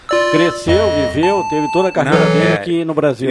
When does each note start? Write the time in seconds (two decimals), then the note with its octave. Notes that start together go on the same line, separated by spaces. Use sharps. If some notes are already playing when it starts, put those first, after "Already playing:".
0.09 F4 D5 E6
0.68 F2 D#5
1.23 A5
2.12 E3 F#3 A4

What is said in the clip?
Cresceu, viveu, teve toda a carreira Não, dele é, aqui no Brasil.